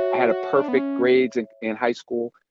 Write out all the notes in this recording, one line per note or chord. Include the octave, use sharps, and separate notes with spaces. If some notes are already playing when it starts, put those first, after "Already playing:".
Already playing: F#4 C#5 E5
D4
B3
C#4